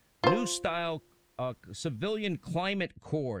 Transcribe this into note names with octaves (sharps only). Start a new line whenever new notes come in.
F4 C5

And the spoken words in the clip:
new style uh, civilian climate corps.